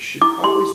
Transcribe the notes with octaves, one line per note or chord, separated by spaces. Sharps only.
E4 D6
G4 C6